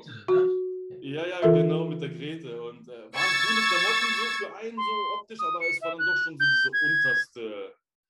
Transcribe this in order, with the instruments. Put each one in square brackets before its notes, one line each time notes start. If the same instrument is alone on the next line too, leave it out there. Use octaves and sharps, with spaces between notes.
[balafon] F#4
E3 F4 A4 A#4 E5
[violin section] C#6 E6 G#6 A6
[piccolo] C6
D#6
C#7
E5
F#6
G6
G#6